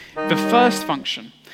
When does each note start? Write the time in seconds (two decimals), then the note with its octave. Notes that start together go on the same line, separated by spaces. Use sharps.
0.16 D#3 G3 D#4 C#5 D#5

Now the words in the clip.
The first function